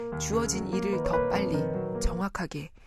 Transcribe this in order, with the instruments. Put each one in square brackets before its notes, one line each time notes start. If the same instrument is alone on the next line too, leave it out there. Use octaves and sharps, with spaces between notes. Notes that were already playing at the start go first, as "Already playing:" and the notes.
Already playing: [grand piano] A#3 [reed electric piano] A#4
[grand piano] D#2
C#3
F#3
A#3
[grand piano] D#3 [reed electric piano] B4
[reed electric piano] C#5
[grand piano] A#3 [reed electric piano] B4
[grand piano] F2
[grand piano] D#3 [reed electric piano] A#4
[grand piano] F#3
A#3